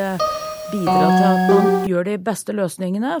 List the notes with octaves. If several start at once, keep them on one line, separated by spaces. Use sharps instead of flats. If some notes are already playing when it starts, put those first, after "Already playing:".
D#5
F#3
G#6
G4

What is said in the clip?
eh, bidra til at man gjør de beste løsningene.